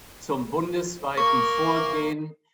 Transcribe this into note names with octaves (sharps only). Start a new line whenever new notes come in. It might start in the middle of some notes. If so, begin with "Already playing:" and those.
A#3 C#6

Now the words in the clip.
zum bundesweiten Vorgehen